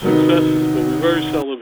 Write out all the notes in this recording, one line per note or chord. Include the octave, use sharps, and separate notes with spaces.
C3 D#3 F#3 B3 D#4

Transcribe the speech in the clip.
successes, but we very seldom